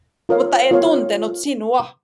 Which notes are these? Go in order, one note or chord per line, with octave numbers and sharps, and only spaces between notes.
F4 A#4 C#5 F5
F4 A#4 C#5 F5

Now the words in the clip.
mutta en tuntenut sinua.